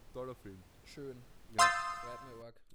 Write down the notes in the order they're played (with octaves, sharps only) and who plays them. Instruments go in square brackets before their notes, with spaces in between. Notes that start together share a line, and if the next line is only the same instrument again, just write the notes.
[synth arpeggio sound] F5 C6 D#6 E6 G6 A6